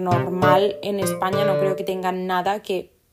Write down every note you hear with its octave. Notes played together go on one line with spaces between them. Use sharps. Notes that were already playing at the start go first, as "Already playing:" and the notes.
C3
D3
F3
D3